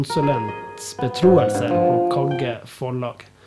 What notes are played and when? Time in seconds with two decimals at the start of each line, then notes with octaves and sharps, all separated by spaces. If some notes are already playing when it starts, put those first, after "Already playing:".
0.10 A#4
0.23 G#4
0.48 D#5
0.99 B3
1.23 G#2
1.38 F#5
1.55 G2
1.71 F3
2.31 G5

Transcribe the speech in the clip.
gravferdskonsulents betroelser' på Kagge forlag.